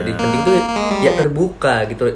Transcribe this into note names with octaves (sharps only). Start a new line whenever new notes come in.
A#3
A#3
A#3
G#3
G3
F3